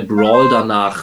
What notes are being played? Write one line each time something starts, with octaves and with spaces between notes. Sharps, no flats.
F5
E5
C5